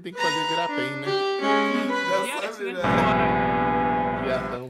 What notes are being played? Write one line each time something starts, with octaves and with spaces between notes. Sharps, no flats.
B4 A#5
D4
G4
G#3 C#4
B4 B5
A#1 G2 C3 B3 G#5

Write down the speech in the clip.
tem que fazer virar pen, né? Já Giate, sabe, né? né? Vambora. Giatão